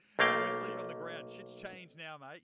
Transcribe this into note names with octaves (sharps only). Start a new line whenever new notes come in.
B1 A3 A#3 F5 G5